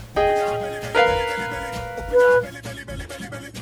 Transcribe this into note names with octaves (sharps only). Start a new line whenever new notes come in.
G#4 D#5 G5
A#4 B4 F5
B4